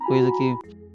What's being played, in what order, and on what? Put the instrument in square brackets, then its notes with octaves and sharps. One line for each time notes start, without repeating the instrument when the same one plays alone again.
[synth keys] A#5
B5
G#5
F#4